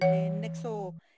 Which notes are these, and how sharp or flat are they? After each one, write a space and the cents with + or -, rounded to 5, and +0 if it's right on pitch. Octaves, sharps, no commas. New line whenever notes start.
E3 +0 C#5 +0 F#5 +0